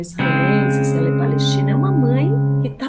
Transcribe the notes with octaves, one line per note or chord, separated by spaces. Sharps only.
C#3 G#3 C4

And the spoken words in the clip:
israelense, se ela é palestina, é uma mãe que está